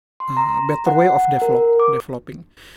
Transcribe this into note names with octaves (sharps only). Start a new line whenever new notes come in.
C6
A#5
F#5
A#4
D6